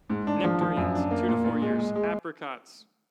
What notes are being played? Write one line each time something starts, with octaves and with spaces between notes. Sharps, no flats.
G#2
D4
F3
F3
F#2
D4
A#3
A#2
A#2
G#3
G#3
G#3